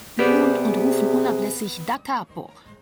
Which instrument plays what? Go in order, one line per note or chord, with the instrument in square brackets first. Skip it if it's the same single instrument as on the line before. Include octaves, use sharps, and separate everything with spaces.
[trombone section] C3 G#4 [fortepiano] B3 [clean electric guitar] G4 C5 D5